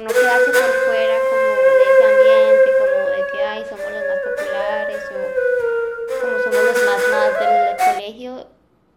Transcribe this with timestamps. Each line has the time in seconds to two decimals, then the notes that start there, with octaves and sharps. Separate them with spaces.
0.09 A#4
0.14 B4
0.53 B4
0.59 C5
2.87 C#5
3.78 D5
4.01 C#5
4.23 B4
4.37 D5
4.47 C#5
4.60 D#5
4.69 D5
4.91 C#5
5.15 C5
5.37 B4
5.61 A#4
6.09 C5
6.21 B4
6.52 B4
6.75 B4
6.97 B4
7.13 C#5
7.19 C5
7.35 E5
7.42 F5
7.79 F#5